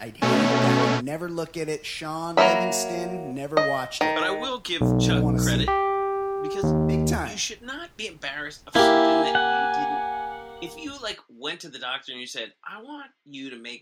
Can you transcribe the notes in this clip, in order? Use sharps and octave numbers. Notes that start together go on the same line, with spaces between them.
B2 A3 C#4
F#3 A#3 A4 E5 B5
D#5
D#3
B1
G4
D#2
A#3 E4 G4 G#5
F#5